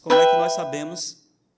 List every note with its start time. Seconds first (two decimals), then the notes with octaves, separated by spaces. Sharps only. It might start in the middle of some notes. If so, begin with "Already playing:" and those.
0.10 B4 E5 G5